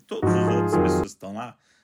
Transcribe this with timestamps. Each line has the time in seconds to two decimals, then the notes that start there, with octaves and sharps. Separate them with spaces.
0.22 G#2 F3 D#4 F#4
0.47 F4 G#4
0.72 F2 D#3 F#3 F4 G#4